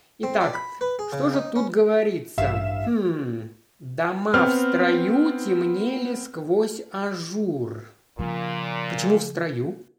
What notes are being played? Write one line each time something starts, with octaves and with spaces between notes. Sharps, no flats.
C4
D5
B5
B4
G#4
C#3
D#4
C#4
A1 G2 E5 F5 E7
B3 C4 F6
A#2 C#3 F3